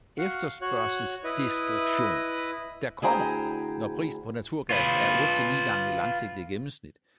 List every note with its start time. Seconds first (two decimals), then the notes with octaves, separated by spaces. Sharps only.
0.18 F#4 F5 F#5
0.61 F#4 C#5 F#6
1.24 E4 B4 D#5
3.02 D2 E4 G#4 C5 G5 A#5
4.71 F4 B4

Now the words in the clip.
efterspørgselsdestruktion, der kommer, når prisen på naturgas er 8-9 gange det langsigtede gennemsnit.